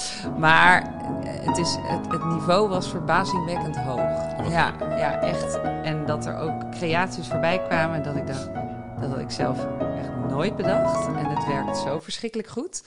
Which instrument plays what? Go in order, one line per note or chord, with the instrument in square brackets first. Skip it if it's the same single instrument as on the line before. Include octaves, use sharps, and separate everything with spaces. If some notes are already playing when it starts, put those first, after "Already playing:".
Already playing: [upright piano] F#5
F#1 E2 C#3 E3
F#1 E2 C#3 E3 G#5
G#1 F#2 C#3 E3
G#1 F#2 C#3 E3 A#5
B5
G#1 G#2 D#3 G#5
D#6
C#6
G#1 G#2 D#3
E1 D#2 C#3
E1 D#2 C#3 B5
B5
A#5
D#2 D#3 G#5
F#5
D#2 D#3 E5
D#2 D#3
D#2 D#5
D#3
E5
F#5
E5
D#2 D#3 D#5
C#5
C#5
D#5
D#2 D#3 F#5
A#1 A#2
A#1 A#2 F#5
B1 B2
B1 B2 E5
C#5
G#1 F#2 E3 E5
G#1 F#2 E3
B1 A#2 F#5
B1 A#2
E1 E2 C#3 E3 F#5
C#5
E1 E2 C#3 E3 D#5
E1 E2 C#3 E3
E1 E2 C#3 E3 E5
E5
B5
C#6
G#1 G#2 D#3
F#5
G#5
A#5
G#1 G#2 D#3 B5
C#5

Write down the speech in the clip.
Maar het, is, het, het niveau was verbazingwekkend hoog. Oh, ja, leuk. ja, echt. En dat er ook creaties voorbij kwamen dat ik dacht, dat had ik zelf echt nooit bedacht. En het werkt zo verschrikkelijk goed.